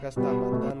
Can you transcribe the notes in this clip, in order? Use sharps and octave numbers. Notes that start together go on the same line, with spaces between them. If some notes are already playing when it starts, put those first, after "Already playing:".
B2 G3 B3
B2 A3